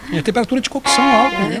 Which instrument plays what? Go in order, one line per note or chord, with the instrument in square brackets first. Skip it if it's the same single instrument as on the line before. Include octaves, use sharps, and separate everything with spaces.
[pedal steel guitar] C#4 [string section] F4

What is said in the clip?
É temperatura de cocção alta. É.